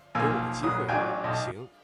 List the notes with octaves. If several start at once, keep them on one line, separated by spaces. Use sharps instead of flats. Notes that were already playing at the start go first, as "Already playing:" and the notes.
B1 F3 A#3 G#5 E6
A#1 F#3 D#6
A1 F#3 D4 F4 G5 G#5
B1 D#5 A5